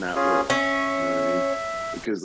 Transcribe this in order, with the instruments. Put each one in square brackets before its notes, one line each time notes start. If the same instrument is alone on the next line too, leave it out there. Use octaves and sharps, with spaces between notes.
[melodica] C#4 F4 G#4
[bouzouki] C#4 [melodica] E5